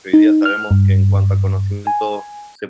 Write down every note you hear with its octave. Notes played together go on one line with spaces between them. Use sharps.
D#4
F6
G2
G#5